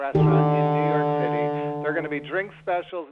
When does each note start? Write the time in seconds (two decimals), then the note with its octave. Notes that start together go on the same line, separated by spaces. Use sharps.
0.15 D3 D#3 G4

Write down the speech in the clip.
restaurant in New York City. There are going to be drink specials,